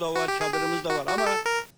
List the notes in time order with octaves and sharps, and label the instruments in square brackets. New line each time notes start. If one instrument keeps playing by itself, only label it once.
[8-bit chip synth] F#4
G4
G#4
G4
F#4
F#4
G4
A4
A#4